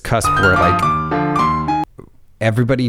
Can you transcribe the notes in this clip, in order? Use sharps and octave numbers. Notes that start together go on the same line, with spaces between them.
G1 D#6
G6
F6
G2 F3 D6
D#6
D#2 D6
D3 F3
D6
D#2 C6
D#3 G#5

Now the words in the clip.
cusp where like everybody